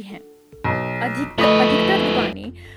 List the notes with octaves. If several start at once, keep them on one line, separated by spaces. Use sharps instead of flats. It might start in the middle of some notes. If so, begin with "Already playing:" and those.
B1
F3 A3 B4 D#5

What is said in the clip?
हैं। अधिकतर अधिकतर दुकानें